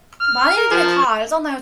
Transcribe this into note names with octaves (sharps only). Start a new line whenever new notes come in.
F6
A#4
F3